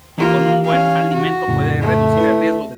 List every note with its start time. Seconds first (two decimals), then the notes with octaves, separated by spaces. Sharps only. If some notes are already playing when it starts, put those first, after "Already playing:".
0.18 E3 A#3 F4 G4
0.64 C#4 F5
1.14 F#4
1.48 F2 A2 C#3
1.81 A3
2.17 E4 B4